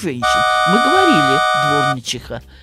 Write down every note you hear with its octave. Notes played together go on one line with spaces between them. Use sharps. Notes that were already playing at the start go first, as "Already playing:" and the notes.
D#5 F#5 D6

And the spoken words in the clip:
женщин. Мы говорили дворничиха.